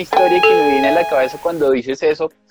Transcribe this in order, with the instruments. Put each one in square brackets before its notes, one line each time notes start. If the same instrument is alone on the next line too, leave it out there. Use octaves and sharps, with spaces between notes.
[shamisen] A3 G5 [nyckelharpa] G#5
[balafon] A4
E5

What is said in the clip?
historia que me viene a la cabeza cuando dices eso